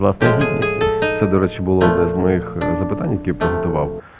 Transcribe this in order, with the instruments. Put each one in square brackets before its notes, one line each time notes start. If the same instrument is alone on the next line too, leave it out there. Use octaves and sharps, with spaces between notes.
[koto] A2 F3 G#3 G4
G#4
G#4
A4
D#4
A#2 F3 A3
D4
C3 F3 A3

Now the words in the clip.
власною гідністю. Це, до речі, було одне з моїх е, запитань, які я приготував.